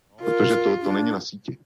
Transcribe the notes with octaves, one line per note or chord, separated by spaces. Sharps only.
F4 A#4
D4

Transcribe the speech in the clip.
No, protože to, to není na síti.